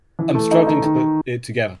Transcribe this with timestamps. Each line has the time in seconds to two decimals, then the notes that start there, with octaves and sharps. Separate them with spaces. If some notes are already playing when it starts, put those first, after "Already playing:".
0.19 E3
0.35 A3
0.51 D#4
0.67 D#4
0.82 D#3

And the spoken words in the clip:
I'm struggling to put it together.